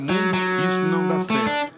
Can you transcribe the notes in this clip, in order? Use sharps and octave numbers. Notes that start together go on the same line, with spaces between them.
F#3
F#3
A3
D4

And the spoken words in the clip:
mundo, isso não dá certo.